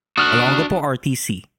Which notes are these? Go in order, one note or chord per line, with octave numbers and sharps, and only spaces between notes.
D4 F#4 D#6 F6 F#6